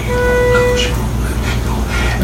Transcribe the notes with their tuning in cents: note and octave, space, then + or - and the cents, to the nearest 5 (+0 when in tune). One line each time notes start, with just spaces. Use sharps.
B4 -5